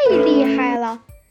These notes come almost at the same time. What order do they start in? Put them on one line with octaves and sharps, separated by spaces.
B4 A3 C#4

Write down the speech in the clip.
厉害了！